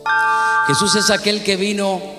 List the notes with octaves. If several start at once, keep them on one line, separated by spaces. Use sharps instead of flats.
A5 D6 F6 G6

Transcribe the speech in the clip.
Jesús es aquel que vino